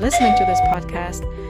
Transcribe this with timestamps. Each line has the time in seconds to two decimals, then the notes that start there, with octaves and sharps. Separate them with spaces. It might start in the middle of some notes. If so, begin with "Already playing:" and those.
0.12 F5
0.20 F#5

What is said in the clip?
listening to this podcast,